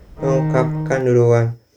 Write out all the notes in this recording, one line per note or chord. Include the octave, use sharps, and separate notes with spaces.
D#3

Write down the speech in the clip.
mengungkapkan duluan,